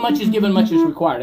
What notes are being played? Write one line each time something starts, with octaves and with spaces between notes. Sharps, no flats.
D4
A3
G#3
A3
E4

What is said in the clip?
Much is given, much is required.